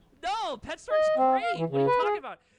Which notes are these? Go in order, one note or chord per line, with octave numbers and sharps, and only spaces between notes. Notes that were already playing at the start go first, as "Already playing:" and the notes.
D#5
C4
F5
E3
C#3
B4
G#4